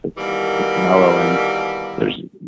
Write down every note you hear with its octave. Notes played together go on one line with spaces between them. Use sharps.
B2 D#3 E3 G3 A#3